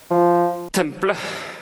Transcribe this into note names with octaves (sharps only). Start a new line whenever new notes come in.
F3